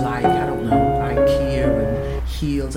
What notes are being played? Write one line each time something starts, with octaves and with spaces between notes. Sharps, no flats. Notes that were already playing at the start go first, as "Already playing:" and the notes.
Already playing: C#3 F#5
F3 F#5
C#3 F5
C#3 C#5
C#3 D5